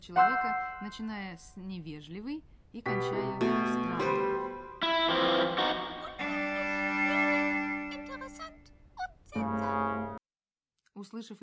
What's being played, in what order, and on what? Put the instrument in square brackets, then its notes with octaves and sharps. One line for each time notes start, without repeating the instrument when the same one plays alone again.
[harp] F#5 C6 E6 G6
[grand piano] B2 G4 B6
C3
[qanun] B2 [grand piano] A3
[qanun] G3 B4 C5 [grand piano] C6
[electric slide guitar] E4
E3 F3 C4
D#4 F#4
[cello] G3 D4
[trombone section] C2 C#3 [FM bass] G2 [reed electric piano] A3